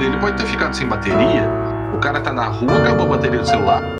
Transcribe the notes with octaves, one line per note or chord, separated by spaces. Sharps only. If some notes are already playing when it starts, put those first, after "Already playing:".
Already playing: C2 B2 G3
A1 A2 F#3 E5
F1 D#2 C#3 F#3 D5
F5
F5